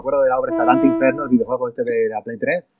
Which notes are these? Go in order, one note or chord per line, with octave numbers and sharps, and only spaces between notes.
E4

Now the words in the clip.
acuerdo de la obra esta Dante Inferno, el videojuego este de la Play 3,